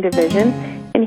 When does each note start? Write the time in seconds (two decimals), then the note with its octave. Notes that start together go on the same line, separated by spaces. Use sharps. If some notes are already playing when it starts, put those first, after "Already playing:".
0.12 C4
0.21 C#4
0.30 G#3
0.39 C#3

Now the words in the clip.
Division, and